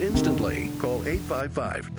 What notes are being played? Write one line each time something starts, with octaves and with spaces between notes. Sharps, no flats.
D3
C3 D#3
D3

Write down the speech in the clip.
instantly. Call 855